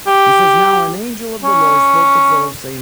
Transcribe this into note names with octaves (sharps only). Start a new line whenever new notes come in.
G4
C#4